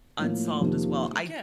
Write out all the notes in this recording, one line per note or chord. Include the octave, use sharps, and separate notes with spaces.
A2 F3 A#3
F2 C3 D#3 A#3 F4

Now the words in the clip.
unsolved as well. Yeah.